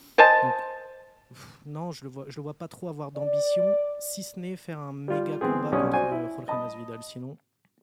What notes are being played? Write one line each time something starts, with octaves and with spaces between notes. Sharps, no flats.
C5 D#5 G#5 A5
D5
G3 F4
E3 B3 C4 G#4
B1 G3 C#4 D#6
F#4 C5 D5 G#5
E4
D#5 A5 B5 D#6